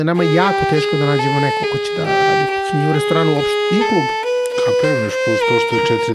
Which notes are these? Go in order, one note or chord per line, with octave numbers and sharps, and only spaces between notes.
G#4
G4
G#4
A4
G#4
G4
G4
G#4
G#4
A4
B4
B4
C5
C5
A#4
A#4